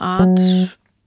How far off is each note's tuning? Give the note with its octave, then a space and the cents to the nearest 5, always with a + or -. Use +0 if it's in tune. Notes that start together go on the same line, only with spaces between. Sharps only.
F#3 -10